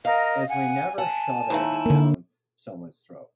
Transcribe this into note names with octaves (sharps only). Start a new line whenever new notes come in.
A#4 D#5 F5
F#5 G#5
F#5 G#5 A5
D#2 D#3 E4
D3 A#3